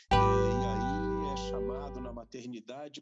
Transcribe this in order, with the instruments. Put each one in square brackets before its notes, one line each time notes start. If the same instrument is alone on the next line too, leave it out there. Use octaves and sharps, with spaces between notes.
[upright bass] G#1 F#3 [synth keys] G4 B4